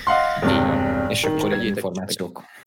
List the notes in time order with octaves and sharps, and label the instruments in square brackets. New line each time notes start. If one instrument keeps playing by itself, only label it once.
[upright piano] D#5 F5 F#5 C6
E1 G2 C3
D#3
G#6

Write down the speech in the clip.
Így van. És akkor és információk.